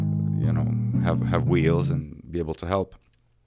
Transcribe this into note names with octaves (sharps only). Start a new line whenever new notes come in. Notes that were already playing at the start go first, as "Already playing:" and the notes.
Already playing: G#2 D#3 G#3
A#2 G3 A#3
B2 F#3 A3 C#4
C#3 E3 G3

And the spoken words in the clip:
you know, have have wheels and be able to help.